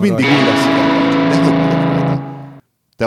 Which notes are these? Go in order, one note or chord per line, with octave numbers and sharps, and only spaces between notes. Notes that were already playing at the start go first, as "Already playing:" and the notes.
C#3 E3